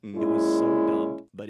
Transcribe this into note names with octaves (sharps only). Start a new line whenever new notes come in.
A#2 G#3 C#4 E4